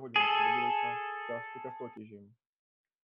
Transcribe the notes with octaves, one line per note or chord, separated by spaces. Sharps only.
G#4 A4